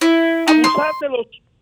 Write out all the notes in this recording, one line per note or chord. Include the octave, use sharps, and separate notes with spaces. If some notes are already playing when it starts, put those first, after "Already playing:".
E4
D#4
C6